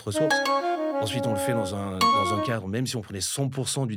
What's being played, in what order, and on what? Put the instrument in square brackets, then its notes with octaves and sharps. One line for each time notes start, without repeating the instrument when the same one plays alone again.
[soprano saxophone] D#4
[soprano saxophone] C#4 [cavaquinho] G#5
[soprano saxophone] C#4 [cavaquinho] C#6
[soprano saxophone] F4
D#4
C#4
C#4
[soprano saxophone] A#3 [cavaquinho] C#6
[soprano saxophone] C#4
F4
D#4